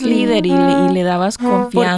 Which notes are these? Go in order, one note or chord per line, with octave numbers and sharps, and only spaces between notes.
D#4
C#4
B3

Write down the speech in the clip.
Sí. líder y le, y le dabas confianza